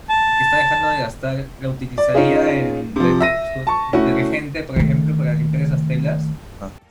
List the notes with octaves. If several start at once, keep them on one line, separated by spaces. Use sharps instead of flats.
A5
D5
C#4 D#4 F4 G#4
C3 F3
E5 A#6 D#7
A5 C#6
A3 C#4 E4 F#4
D#3 A3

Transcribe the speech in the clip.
que está dejando de gastar la utilizaría en su detergente, por ejemplo, para limpiar esas telas. Ah.